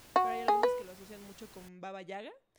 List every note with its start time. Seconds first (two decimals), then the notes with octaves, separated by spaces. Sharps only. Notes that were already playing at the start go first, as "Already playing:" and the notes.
0.16 F#4
0.48 G#4
0.63 B4